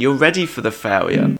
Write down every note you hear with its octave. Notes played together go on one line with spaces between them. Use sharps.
F#6
E6
D#6 F6 G#6 C7
D3 D#3 G3 A3 C4 C#4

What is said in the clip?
You're ready for the failure.